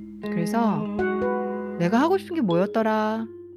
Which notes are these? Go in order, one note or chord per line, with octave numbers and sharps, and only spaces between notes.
G#3
F#4 F#5
B4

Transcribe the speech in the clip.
그래서 내가 하고 싶은 게 뭐였더라?